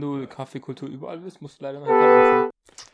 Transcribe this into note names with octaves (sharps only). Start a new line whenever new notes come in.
B3 G4 A4 B4